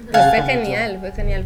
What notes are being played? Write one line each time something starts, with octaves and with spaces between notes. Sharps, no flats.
F5 F#5 G#5 A5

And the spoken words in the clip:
Pues fue genial, fue genial.